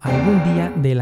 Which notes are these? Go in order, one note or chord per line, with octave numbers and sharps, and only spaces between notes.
E2 C#3 C4 D5 G5 C7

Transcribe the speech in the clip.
algún día del